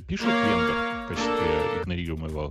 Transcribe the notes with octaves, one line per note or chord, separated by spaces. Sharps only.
A#3 C#5 F5
A#3 D4 A4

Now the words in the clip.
пишут вендор в качестве игнорируемого